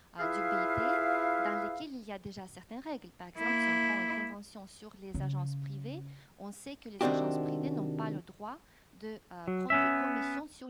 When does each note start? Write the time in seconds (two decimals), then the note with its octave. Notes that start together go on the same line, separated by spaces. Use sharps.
0.20 E4 F4 G#4 B4 E5 F5
3.39 A#3 E4
5.14 C#3
7.01 C3 D#3 C4 D4 F#4 G4
9.48 F#3
9.70 B3 C#4 E5